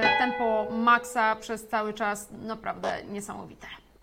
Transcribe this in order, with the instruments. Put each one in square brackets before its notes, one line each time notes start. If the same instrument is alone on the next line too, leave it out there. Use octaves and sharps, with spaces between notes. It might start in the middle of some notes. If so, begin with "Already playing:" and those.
[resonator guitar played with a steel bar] B4 G#5